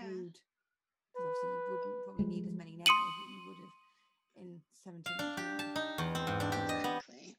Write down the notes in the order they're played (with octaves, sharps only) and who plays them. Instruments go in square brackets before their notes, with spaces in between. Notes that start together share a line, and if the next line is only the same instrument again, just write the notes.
[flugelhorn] B4
[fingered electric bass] F3 G3 G#3
[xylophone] C6 D#6 C#7 D#7 F#7
[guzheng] F5
D4
G4
A5
D#4
E2
C4
G#2
D4
G4
D#5
B3